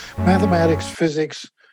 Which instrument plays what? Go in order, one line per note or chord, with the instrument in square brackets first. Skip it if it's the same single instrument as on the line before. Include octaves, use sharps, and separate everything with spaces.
[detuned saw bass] F#2 [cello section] A3 [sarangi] C#4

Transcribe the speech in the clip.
mathematics, physics,